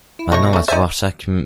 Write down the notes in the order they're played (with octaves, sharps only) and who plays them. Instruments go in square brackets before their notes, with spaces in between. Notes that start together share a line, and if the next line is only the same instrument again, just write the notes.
[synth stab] E4
[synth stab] B2 A#6 [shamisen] A3 D#4 C#5
[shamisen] A3 C#4
[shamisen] D#4 E5 [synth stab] C5 D5 G#5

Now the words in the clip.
maintenant on va se voir chaque